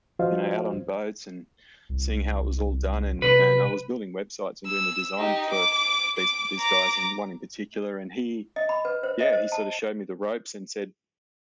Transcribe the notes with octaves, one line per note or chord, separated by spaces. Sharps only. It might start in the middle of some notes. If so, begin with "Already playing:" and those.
F3 F4 F#4 C5 D#5 F5
C2
C3 B4
E6
D#4 G4
D6
D6
A#5 D6
D#5
B5
B4
C5
D#5
C5
A5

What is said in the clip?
you know out on boats and seeing how it was all done, and and I was building websites and doing the design for these these guys, and one in particular, and he, yeah, he sort of showed me the ropes and said,